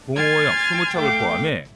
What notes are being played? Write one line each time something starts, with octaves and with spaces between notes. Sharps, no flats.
G#5 C6 F6 G#6 A6
A3 F5 G5 D6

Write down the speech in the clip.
055형 20척을 포함해